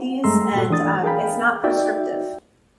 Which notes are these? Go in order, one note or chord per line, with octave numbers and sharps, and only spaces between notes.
G2 G#3 A3 A#5 C6 E6
A#2 F#4 A4 F#5
E3 D4 D#6 A6
G#4 A#4 F5 G5 B5
D#4 F#4 D5 E5 G5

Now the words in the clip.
these, and um, it's not prescriptive.